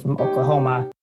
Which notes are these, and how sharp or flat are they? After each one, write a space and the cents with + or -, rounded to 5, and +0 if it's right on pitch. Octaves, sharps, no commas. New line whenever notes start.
D#4 -15 G4 -10 C#5 -20